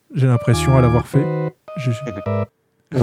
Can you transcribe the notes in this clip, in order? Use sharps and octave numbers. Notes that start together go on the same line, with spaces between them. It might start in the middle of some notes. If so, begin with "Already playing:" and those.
D5
D#2 F4 G#5 D6
D#3 F#4 B4 C5
D#5
G#2 A#4 B4 D5 E5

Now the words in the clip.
J'ai l'impression à l'avoir fait. Je- À